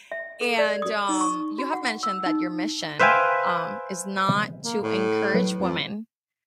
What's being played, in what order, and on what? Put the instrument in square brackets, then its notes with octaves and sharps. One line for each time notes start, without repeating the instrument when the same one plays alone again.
[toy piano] E5
A4
D5
D#6
D#4
C#6
F#4
F#5
E6
D#4
[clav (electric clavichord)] B4 C5 E5 F5 G5 G#5
[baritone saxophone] A#3
A2
[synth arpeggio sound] F#3 B4
[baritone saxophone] F2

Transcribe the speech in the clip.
And yes. um, you have mentioned that your mission um, is not to encourage women